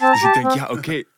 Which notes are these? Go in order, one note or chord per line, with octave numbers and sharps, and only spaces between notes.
C4 A5
A#5
G4 A5
C4